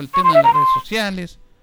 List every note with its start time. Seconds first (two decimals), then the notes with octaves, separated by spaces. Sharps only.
0.14 C#6
0.24 C6
0.34 E5
0.44 A#5
0.54 C6